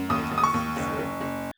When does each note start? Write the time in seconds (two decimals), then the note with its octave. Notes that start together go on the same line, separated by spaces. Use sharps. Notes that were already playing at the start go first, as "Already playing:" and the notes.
Already playing: F#2
0.10 D#2 D#6
0.31 D#2
0.38 D#6
0.44 C#6
0.54 D#2
0.76 F#1
0.98 F#1
1.21 F#1